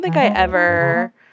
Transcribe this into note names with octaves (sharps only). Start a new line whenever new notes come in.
E3
G#3
D2
D#4
G2
C#3
A#3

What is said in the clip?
think I ever